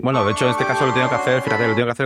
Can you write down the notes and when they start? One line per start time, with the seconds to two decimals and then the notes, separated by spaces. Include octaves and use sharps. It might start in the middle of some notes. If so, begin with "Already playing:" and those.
0.12 A3 C#6
0.28 D4
0.43 A3
0.57 G4 D6
0.73 A3
0.80 C6
0.87 D4
1.01 C#4
1.16 F#4
1.31 C#4
1.46 A4 B5
1.60 C#4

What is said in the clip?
Bueno, de hecho, en este caso lo tengo que hacer, fíjate, lo tengo que hacer